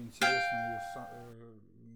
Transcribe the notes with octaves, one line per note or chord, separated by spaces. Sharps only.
F5 G5